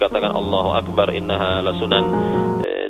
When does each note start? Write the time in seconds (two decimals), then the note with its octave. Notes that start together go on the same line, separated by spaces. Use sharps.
0.11 A#3
0.22 F3 G#3
0.43 F#2
0.65 F#2
0.86 F3
1.06 F3
1.29 F#2
1.50 F#2
1.70 F3
1.91 F3 F#3 A#3
2.13 A#2 G#3
2.33 A#2 F#3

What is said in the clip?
katakan Allahu Akbar innaha lasunan e,